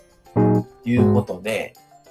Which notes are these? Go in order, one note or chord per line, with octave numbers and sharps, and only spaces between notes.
A#2 F#3 D#4 G#4
G#2 G#3 F#4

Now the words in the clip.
いうことで、